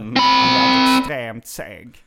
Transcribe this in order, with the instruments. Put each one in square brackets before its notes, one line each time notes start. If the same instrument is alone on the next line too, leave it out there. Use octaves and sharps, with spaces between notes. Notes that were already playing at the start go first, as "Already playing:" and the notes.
[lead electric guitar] C4 B5